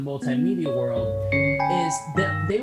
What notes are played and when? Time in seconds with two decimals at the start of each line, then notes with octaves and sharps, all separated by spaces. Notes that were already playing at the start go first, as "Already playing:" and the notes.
0.22 B3
0.66 C#5
0.96 B1 G2 C#5
1.32 A#1 D3 C#4 C#5 C7 C#7
1.59 G5 G#5 B5
2.15 G2 D#3 E6 A#6